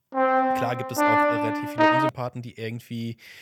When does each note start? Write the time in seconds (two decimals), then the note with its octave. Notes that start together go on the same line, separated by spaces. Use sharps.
0.15 C4
0.97 D4
1.79 D#4